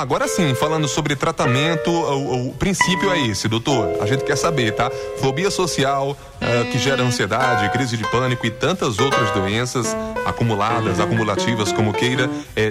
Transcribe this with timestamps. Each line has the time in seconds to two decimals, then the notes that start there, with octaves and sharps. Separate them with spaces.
0.23 A4 C5
1.45 A#4 D5 D#6
2.81 D3 B5
3.69 E4 G#4 B4 C5 F5
6.42 B3 B4
7.40 A#4 C5 F#5
8.03 C5
8.98 A4 D#6
9.11 B4 C#5 D#5 G5
9.84 A3
10.16 B4
10.70 A2
10.86 F3
10.98 F3
11.17 G#6
11.37 F#3
11.66 F4
11.94 A4
12.15 D3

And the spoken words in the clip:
agora sim, falando sobre tratamento, o, o, princípio é esse, doutor. A gente quer saber, tá? Fobia social uh, que gera ansiedade, crise de pânico e tantas outras doenças acumuladas, acumulativas, como queira, é,